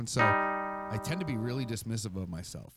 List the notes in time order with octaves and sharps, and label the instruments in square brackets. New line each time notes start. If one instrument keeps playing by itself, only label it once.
[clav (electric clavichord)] G3 D#4